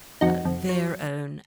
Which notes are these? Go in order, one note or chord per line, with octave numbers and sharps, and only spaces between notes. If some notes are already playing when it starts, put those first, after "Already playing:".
F2 D#4 F#4
F2
F#3